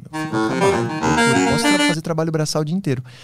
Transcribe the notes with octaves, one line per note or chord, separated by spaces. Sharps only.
D#3
A2
C3
G3
A#2
D#3
D#2
A#3
F#2
A#3
D4
D4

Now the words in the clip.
Eu fico acabado. Loucura. Eu posso tra- fazer trabalho braçal o dia inteiro.